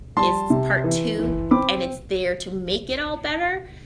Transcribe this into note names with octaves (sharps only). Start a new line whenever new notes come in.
G3 A5 C6
C3
E3
E3
C4 B5 D6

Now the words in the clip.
is part two and it's there to make it all better